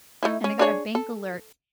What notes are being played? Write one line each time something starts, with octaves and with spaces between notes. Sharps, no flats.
A3 D#4 E4
C#4
D4 G#4 C#5
A4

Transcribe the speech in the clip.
and I got a bank alert.